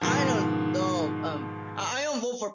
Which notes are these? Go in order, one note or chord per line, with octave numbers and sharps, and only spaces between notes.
G#2 B2 D#3 F3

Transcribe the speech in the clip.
I don't know. Um, I, I don't vote for